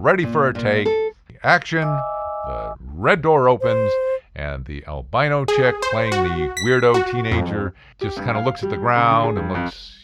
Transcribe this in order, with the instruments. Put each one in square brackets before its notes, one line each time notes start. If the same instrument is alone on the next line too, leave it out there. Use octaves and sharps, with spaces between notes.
[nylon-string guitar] A#2
A#2
A4
[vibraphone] D#5 E5 G#5 D6 E6
[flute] C5
[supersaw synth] G#4
C5
F#4
B6
F#4
F2
[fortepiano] G4
G2
F5
G3
C#3
D3
G#4
G2
F2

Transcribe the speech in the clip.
ready for a take. Action. The red door opens and the albino chick playing the weirdo teenager just kind of looks at the ground and looks,